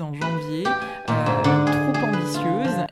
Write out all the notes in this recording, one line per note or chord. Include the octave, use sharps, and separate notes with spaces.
B4
G4
G#5
A#2
G#2
D3
G#4
G#4
B4
F4
F3